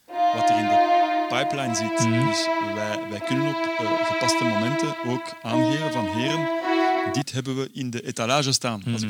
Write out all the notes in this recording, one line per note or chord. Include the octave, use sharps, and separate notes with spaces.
D#4 F4
E4
E4
D#4
E4
E4 F#4